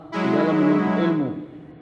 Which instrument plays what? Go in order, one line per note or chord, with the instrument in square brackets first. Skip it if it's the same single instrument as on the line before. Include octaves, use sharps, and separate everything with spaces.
[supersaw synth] F#3 G#3 E4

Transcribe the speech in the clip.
di dalam menuntut ilmu